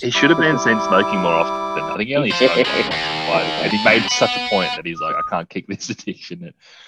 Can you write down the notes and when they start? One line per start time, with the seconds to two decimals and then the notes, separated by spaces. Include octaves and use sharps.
0.14 G3 E4 D6
2.32 F3 C5
2.65 G#3 C#4
2.92 D#2
3.70 G2 A5
3.87 F#2 G3
4.09 F#5 B5
4.97 D#6